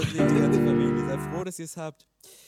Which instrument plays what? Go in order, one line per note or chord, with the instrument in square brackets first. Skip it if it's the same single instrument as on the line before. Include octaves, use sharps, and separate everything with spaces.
[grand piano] D2 D3 G3 D4 [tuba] A#2